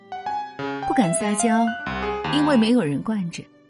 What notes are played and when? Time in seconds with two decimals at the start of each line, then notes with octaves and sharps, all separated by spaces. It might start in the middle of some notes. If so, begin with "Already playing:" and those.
0.12 F#5
0.26 G#5
0.59 C#3
0.82 G5
1.04 E5
1.21 G#3
1.40 F5
1.67 F#6
1.86 C2
2.02 G#4
2.24 D#2